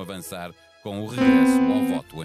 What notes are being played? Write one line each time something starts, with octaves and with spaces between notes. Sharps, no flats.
B3 C4